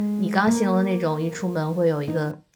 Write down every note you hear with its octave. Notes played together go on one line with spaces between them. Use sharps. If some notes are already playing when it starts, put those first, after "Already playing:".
Already playing: G#3
A#3
D#4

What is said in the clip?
你刚形容的那种，一出门会有一个